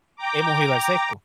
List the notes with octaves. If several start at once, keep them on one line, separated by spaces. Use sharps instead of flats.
G5 A#5 D6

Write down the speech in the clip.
hemos ido al sesco.